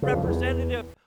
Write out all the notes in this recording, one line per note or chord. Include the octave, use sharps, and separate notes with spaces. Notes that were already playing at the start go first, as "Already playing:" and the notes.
C#3
F2
E2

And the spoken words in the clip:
representative